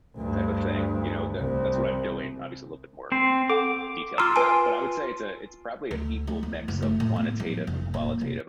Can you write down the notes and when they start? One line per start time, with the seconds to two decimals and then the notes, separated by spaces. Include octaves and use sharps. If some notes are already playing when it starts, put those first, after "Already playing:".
0.17 D2 G2
1.37 C2
3.12 C4 C5
3.50 A4 F#5 D6
4.18 F4 A#5 C6 D6 E6 F6
4.36 B4 G#5 A5
5.91 D2
6.27 A3
6.43 E2
6.68 F#1
6.82 A3
7.00 A2
7.16 B3
7.40 F3
7.67 F1
7.94 A#2
8.21 F1